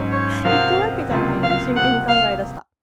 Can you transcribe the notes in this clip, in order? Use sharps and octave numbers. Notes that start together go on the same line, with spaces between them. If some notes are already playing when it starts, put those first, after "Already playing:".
Already playing: G#2 F#3 C#4
C#5
C3 F3 C4 F#4 A#4 F5
C#2 C3 F#3 A#3 F4
F5
C2 C3 F3 A#3 F#5
F5